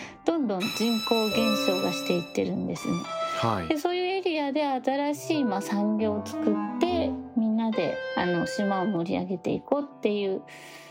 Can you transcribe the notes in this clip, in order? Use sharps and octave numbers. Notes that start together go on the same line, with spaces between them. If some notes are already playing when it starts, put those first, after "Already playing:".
E6
C#4 C5 D5
D6
E5
C3
B4
E4
G2
A3
D#4
G#3
B3
F2
C5